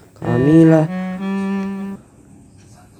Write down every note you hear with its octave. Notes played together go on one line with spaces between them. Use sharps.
E3
F#3
G3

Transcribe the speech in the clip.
kamilah.